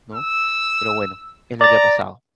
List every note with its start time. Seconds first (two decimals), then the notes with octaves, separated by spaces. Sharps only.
0.15 E6
1.61 D5 A#5 A6